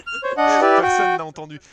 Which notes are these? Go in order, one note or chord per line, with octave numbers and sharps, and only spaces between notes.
F6
C5 C#5
D4 D#5 F#5
E4 G4 B4 D5
F#4 G5